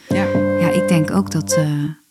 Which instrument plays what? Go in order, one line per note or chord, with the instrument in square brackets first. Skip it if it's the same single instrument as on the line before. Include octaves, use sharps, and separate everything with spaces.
[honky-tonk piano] G2 [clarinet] C5
[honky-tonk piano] G2
[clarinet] C5